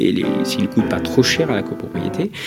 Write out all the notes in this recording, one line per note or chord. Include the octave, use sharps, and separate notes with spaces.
B2 G3 C4 G4
E2 C3 E3 A3
B2 A3 E4 G4
G2 F#3 C4